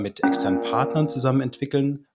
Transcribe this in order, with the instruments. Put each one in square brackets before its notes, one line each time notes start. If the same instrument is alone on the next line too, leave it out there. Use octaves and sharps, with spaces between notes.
[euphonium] A#2 [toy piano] C#4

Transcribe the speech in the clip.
mit externen Partnern zusammen entwickeln.